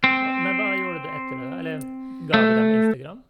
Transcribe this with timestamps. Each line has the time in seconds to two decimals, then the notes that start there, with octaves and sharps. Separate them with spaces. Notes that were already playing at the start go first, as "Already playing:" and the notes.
0.04 C4
2.34 A3